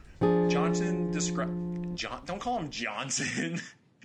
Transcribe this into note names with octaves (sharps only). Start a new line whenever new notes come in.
F3 D4 G#4